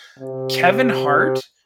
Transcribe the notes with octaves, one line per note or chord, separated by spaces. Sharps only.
C3